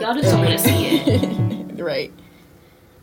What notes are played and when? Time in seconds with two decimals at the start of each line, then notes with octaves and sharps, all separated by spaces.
0.22 A2 E3 G3
0.34 B2
0.45 A2
0.66 G2 C#3 E3
1.10 G2 D3 F#3
1.39 A2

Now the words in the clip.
Y'all just don't wanna see it. right.